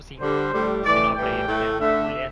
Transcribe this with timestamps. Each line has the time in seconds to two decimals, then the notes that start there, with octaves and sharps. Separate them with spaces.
0.20 D3 G3 C5
0.52 A2 G3
0.84 A2 E3 A3 D5
1.15 A2 E3 G3 G5
1.48 A2 A3
1.80 D3 A3 E5